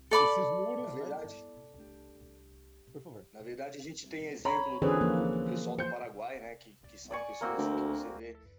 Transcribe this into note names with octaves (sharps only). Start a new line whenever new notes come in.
A4 D5 B5 D6
C#5 A#5 B5
D3 E3 C4 C#4 G#4 B4
F3 A#3
C5 G6 C#7
D5 G#5 C#6
A#3 C4 F#4
D2